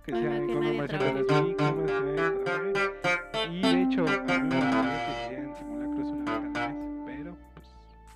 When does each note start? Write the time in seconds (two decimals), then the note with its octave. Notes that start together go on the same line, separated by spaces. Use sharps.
0.12 F4
1.00 C3 G4
1.29 D3
1.58 D3
1.88 A#2
2.17 E3
2.46 F3
2.75 G3
3.04 F3
3.34 A3
3.63 A3 C4
4.07 G3
4.28 F3
4.51 C3
4.61 A#2
4.72 A2
4.82 A#2
5.38 D4
6.27 A2
6.55 A#2